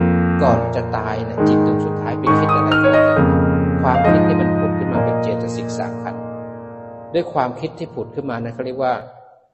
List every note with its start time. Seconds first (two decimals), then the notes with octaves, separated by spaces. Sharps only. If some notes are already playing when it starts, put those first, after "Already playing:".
Already playing: F2 F3 A#3
0.48 A#2 A#3
1.38 G#2 D#3 G#3
2.27 G#2 D#3 G#3 C#6
2.49 D#6
2.72 F6
2.84 C#5
2.93 D#5
3.16 F2 C#3 A#3
3.94 F5
4.04 G#2 F3 G#3 D#5
4.94 A#2 A#3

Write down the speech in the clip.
ก่อนจะตายเนี่ยจิตดวงสุดท้ายไปคิดอะไรก็แล้วแต่ความคิดที่มันผุดขึ้นมาเป็นเจตสิกสามคันด้วยความคิดที่ผุดขึ้นมานะเขาเรียกว่า